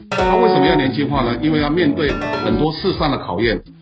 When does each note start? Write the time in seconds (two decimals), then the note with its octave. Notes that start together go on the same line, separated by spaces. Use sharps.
0.12 G3
0.18 C#2 F#3
0.50 C#3 G3 C#4
0.82 A2
1.14 E3 B3 D4
1.46 G1
1.77 F#2 E3 A3 C#4
2.09 D2 G3
2.21 A3
2.33 G3
2.41 D3 F#3 C#4